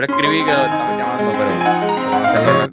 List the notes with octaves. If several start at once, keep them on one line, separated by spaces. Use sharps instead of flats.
C#4 C6
G#3 C6
C4
G#5
D#3
D#4
G#3
C4
G#3
C4
F3
G#5
D#4 F#5
G#3
A#5
C4
C4 F#5
D#4 F5
D#5
F3 C#5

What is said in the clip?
le escribí que lo estamos llamando, pero, pero no sé, Le pero no es